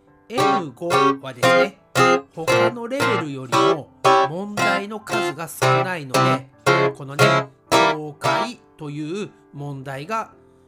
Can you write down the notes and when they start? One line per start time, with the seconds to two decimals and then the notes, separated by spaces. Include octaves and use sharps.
0.38 C#3 G3 C#4 G4
0.90 C#3 G3 C#4 G4
1.43 F3 C4 F4 G#4
1.95 F3 C4 F4 G#4
2.48 A#2 F3 C4
3.00 A#2 F3 C4
3.52 G3 C#4 E4 G4
4.05 G3 C#4 E4 G4
4.57 F3 C4 F4
5.09 F3 C4 F4
5.62 C3 G3 C4 E4
6.14 C3 G3 C4 E4
6.67 C#3 F3 G#3 E4
7.19 C#3 F3 G#3 E4
7.72 G3 A#3 E4
8.24 G3 A#3 E4